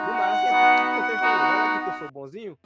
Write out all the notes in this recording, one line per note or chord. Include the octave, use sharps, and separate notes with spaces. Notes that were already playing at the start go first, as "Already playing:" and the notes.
Already playing: G#3 D#4 F#4
F#5
B3 D#4 F#4
F#5
B3 D#4 F#4